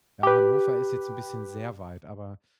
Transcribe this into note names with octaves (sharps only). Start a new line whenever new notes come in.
G4 B4